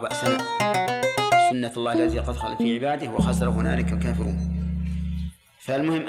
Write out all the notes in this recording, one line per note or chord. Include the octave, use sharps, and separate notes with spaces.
D4
C4
A#4
G#3
F#3
B3
C5
G#4
F4
E4
C#2
A5
A#3
D2 F3 G#3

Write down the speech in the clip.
بأسنا. سنة الله التي قد خلت في عباده وخسر هنالك الكافرون. فالمهم